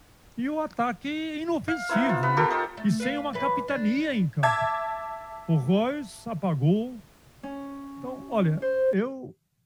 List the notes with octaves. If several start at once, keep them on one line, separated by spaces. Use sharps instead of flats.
F5
B3 D#4 E4 C5
F4 C5
B3 B5
F4 G4 A4 A#4
D#4 C5 G5
A3
B4 F5
F#2 E3 B4
D4
E5 A5 D6 G#6
C#4
C5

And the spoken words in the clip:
E o ataque inofensivo e sem uma capitania em campo. O Royce apagou. Então, olha, eu